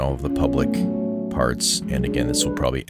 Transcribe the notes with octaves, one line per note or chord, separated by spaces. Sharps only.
F4
C#4
B3
A3
F#3
F3
G#3
F#3
D4
A4
B4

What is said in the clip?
all of the public parts. And again, this will probably